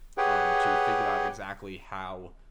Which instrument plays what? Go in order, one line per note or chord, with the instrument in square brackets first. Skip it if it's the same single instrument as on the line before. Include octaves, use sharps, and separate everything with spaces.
[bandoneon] G4 G#4 B4 C#5 F#5 G5